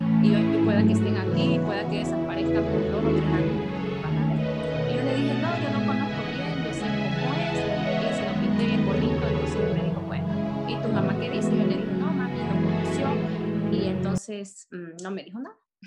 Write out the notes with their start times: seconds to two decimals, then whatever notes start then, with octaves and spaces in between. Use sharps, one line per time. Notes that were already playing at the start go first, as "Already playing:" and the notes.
Already playing: A2 E3 A3 C#4
0.21 E4 G#4
0.56 G#2 F#3 A3
0.91 F#4
1.24 C#3 E3 B3 E4
1.60 F#4
1.94 E2 C#3 E3 E4
2.28 G#4 B4
2.63 D#2 D#3 G#3 C#4 F#4 A4
2.98 E4 G#4
3.32 F#2 C#3 F#3 G#4 B4
3.66 A4 C#5
4.01 D#2 D#3 A3 C#4
4.35 B4 D#5
4.70 B2 A3 C#4 D#5 F#5
5.04 F#5 A5
5.39 A2 G#3 B3 E5 G#5
6.08 D#2 C#3 E3 D#5 F#5
6.77 C#3 E3 G#3 E5 G#5
7.12 F#5 A5
7.46 E2 C#3 G#3 B3 D#5 F#5
7.81 C#5 E5
8.15 F#2 D#3 G#3 B3
8.49 B4 D#5
8.84 D#2 C#3 F#3 A4 C#5
9.19 G#4 B4
9.53 F#2 C#3 E3
10.22 C#3 G#3 C#4 E4 G#4
10.91 A2 E3 G#3 B3 F#4
11.25 E4
11.61 C#3 F#3 C#4
11.95 F#4
12.29 F#2 E3 G#3 B3 E4 G#4
12.63 F#4 A4
12.99 A2 E3 G#3
13.68 F#2 C#3 F#3